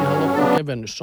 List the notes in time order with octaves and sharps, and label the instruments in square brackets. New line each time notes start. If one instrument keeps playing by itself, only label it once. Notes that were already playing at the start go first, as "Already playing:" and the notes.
Already playing: [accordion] G2 F#3 C#4
C#3 F#3 B3 D4 A4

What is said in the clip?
ihan loppukevennys